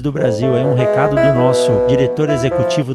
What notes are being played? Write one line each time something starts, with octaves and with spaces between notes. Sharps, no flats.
F2
A3
B2
G#3
E4
B2
E4
F3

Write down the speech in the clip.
do Brasil, aí um recado do nosso diretor executivo